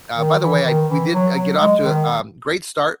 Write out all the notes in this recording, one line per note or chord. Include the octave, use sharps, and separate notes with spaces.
D#3
E3
D#3
E3
F#3
F#3
G#3
D#3